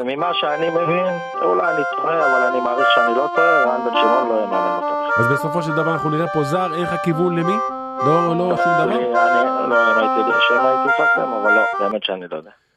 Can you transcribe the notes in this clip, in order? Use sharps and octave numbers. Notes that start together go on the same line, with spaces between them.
G4
C5 G5
G4
C5 G5
G4
C5 F5
G4
C5 F5
F4
D5 F5
F4
D5 F5
A#3
D4 F4
A#3
D4 F4
D4
A#4 D5
D4
A#4 D5
G4
D5 G5
G4
D5 G5
C4
G4 C5
C4
G4 C5
A#3
F4 C5 F5
A#3
F4 C5 F5
C4
A#4 D5
C4
A#4 D5
C4
A#4 F5
C4
A#4 F5
G4